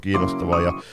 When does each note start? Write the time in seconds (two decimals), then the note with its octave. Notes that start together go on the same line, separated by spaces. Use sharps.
0.14 C#3 F#3 A#3 C#4 E4 C6 D6
0.53 C#6 D#6